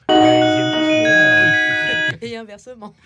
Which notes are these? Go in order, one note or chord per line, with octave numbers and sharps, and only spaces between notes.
D#4 F#4 F#7
C#7
F#6
F#6
D#4 F#7
D#7
G#6
G#6
D#7
B6
F#6
F#7